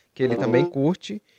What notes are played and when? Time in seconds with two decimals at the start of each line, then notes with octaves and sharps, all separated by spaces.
0.22 C3
0.30 A#2
0.37 G2
0.45 A2
0.52 F3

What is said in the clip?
que ele também curte,